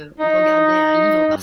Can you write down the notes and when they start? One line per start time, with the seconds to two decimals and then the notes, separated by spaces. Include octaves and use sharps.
0.19 D#4